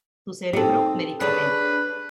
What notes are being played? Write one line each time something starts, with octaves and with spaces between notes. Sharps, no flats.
C4 D#4 G4 A4
D4 G#4 B4 C#5